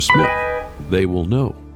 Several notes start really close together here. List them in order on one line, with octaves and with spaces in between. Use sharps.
B5 B4 G5 D#5 G#5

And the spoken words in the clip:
Smith. They will know